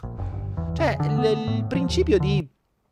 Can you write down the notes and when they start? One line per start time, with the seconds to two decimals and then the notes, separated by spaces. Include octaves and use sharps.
0.03 A#1
0.18 F#1
0.33 G1
0.57 E2
0.79 C#3
1.00 D3
1.18 B3
1.47 A2
1.75 F3
1.89 D#2
2.20 D3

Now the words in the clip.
cioè, il, il, principio di